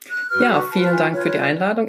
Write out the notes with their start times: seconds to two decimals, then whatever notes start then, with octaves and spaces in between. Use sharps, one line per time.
0.09 F#6
0.30 F#4 B4 F6
0.51 C#6
0.72 F4 B4 A5
0.83 A5
0.92 G#5
1.14 F4 B4 C#5
1.27 C#5
1.41 D5